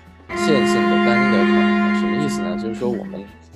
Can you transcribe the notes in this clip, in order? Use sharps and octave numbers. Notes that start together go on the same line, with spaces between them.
G#3 F4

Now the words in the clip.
线性的单一的可能的。什么意思呢？就是说我们